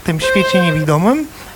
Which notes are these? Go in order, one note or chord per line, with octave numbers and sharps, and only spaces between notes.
C5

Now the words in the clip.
tym świecie niewidomym,